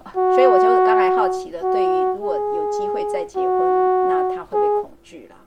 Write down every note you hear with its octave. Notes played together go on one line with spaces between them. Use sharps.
F#4
F#4
G#4
F#4
G#4